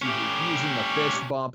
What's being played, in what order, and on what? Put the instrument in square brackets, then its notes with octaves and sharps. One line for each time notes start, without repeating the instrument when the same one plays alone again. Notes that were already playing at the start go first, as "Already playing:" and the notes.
[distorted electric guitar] C#4 G4